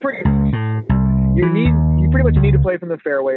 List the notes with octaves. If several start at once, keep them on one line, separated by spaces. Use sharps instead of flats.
C#2
A2
C2
E3
D#2
C#2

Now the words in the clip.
Pretty much. You need you pretty much need to play from the fairway.